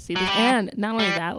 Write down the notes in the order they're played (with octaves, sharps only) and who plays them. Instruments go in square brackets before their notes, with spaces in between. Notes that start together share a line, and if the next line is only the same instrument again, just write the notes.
[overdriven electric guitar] F#3
G3
G3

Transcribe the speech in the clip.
see this. And not only that,